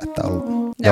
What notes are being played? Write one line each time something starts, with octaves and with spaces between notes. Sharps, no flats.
D#4
C#4
B3
A#3